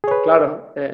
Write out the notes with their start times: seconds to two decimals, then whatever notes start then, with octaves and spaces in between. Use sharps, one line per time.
0.04 G#4
0.08 C#5
0.11 B4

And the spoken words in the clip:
Claro, eh,